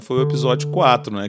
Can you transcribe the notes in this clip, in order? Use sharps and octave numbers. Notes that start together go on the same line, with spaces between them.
D3 A4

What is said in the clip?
Foi o episódio 4, né?